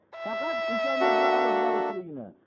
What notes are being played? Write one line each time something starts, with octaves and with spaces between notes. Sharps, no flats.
E5
A#3 D4 F#4 A4